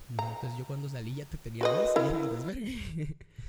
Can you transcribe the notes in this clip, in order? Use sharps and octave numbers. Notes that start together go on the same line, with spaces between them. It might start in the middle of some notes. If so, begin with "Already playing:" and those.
A#5
F#4 B4 D#5
E4 A#4